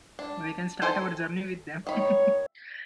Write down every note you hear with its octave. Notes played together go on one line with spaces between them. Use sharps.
D4
A4 C5 G#5
D#3 C#5 B5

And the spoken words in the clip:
we can start our journey with them